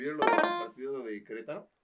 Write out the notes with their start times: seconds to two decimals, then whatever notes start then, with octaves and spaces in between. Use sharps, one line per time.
0.22 A4
0.27 A#4
0.33 F4
0.38 D#4
0.43 F4